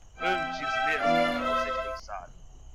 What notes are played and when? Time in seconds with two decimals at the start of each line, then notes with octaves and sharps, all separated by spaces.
0.19 F3 C4 E5 G5
0.60 E5 G5
1.01 E3 B3 D4 D5 F5
1.42 C5 E5